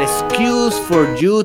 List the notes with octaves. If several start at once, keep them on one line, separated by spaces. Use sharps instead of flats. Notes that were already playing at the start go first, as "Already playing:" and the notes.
Already playing: D#3 G#4
B3
B3
B3
D#4
D#3 B4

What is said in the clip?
excuse for you